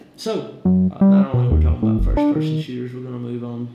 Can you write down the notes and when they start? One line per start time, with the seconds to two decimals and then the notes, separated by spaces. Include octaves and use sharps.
0.65 F#2
1.01 G3
1.34 B2
1.51 D#2
1.82 A2
1.99 F#1
2.17 D4
2.36 D#3